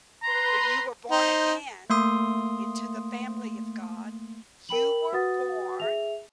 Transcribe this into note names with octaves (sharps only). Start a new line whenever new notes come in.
B4 A#5 C6
D#4 C5
A3 A#3 C6 D#6
A#4 G5 B5 F#7
F#4 B4 F#5 D#6 A6
G#4 E5 F7